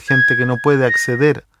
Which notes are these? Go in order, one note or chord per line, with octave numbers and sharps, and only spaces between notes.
G#6
A#6